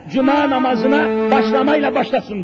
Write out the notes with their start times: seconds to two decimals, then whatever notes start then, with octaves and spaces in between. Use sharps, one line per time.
0.20 D#4
0.72 A3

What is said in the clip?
cuma namazına başlamayla başlasın